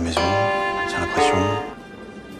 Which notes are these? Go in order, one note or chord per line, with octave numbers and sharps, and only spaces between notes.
G3 F4
D3 G#4 A#5